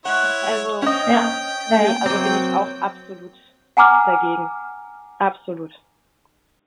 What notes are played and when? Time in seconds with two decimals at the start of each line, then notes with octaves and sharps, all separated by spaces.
0.05 G#3 E4 C#5 F#5
0.82 C#4 C5 D#5 G5
2.06 C3 F#3 A#3 C4
3.77 F#5 G#5 A#5 D6 F6